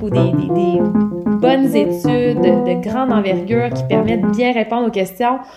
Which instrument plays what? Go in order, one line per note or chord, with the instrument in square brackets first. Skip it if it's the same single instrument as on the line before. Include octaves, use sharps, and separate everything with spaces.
[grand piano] B2
[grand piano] C3 [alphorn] E4
[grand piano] D3
[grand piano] E3 [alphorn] F4
[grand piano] F3
G#3
G#3
F3
G#3
[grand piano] F3 [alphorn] E4
[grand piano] E3
[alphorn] D4
[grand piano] F3
[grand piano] D3 [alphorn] B3
[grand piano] D3
[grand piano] F3 [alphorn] B3
[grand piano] G#3
A3
G#3
F3
B2
C3
[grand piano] D3 [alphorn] A3
[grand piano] F3
G#3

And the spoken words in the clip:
ou des, des, des bonnes études de grande envergure qui permettent de bien répondre aux questions.